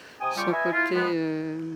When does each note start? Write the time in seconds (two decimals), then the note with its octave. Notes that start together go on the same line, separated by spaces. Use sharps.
0.21 C3 G5 G#5 D#6
0.36 C#3 G3 F4 G4 C#6
0.52 B4 D#5 E5 G#5
0.72 E4 F4
0.94 D#2 F3 G#3 B3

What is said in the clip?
son côté